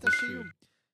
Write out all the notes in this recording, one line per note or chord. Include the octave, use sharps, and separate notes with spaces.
F#6
C7
F#6